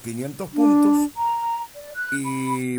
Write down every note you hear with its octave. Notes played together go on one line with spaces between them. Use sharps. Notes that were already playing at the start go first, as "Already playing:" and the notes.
D4
A#5
D5
F#6
B5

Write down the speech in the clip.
500 puntos y